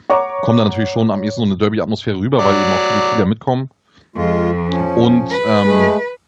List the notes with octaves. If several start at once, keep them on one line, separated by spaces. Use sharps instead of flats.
C#5 F#5 A#5 C#6 D6
F#3 D5
F2 G#3 F4
F3 C#4
B4
G#3 A3 G#4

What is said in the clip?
kommt da natürlich schon am ehesten so eine Derby-Atmosphäre rüber, weil eben auch viele Kieler mitkommen. Und ähm,